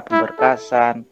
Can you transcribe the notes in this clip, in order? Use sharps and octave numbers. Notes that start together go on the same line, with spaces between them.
E4
A4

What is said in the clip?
pemberkasan,